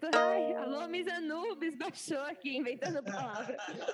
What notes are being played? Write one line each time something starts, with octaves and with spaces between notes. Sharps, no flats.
A#3 D#5